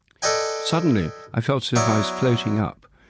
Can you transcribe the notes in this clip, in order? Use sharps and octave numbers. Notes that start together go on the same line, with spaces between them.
A4 B4 D5 D#5 G5 G#5
F#3 B3 E4 D5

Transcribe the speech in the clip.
Suddenly, I felt as if I was floating up